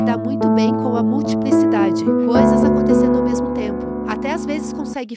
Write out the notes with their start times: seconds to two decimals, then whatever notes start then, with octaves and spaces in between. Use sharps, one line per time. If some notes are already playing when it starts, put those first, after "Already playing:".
Already playing: A2
0.13 A2
0.41 A3
0.68 A2
0.96 A3
1.24 A2
1.52 E4
1.79 E4
2.06 B3
2.35 D2
2.62 D2
2.89 B3